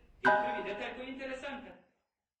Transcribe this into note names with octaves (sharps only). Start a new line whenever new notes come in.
D#5 G#5 B5 F#6 G6